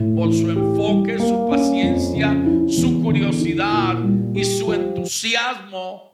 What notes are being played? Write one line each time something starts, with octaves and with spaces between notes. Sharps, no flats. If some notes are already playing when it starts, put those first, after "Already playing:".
Already playing: A2 E4
E3
G4
G3
A#3
C#4
F2
C#3
E4
E2
D3
E4
A#2
G3
G4
F3